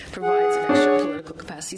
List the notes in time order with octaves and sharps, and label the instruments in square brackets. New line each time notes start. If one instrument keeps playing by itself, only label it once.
[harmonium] G#4 F#5
[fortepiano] D4 [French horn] C#5